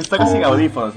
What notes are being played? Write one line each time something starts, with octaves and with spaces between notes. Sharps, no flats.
G2
F#2
G#2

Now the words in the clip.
está casi sin audífonos